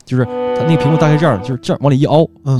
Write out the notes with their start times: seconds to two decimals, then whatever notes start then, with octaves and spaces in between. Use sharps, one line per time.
0.24 B3 D4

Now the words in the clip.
就是它那个屏幕大概这样，就是这样往里一凹，嗯。